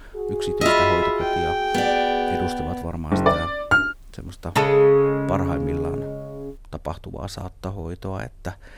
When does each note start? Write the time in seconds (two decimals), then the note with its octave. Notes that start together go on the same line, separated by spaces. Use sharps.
0.15 F#4 G#4
0.61 F4 D#5 E5 B5
1.19 G5
1.74 B3 D5
3.12 F#1
3.26 D5
3.71 F6
4.56 C#3 G#3 A4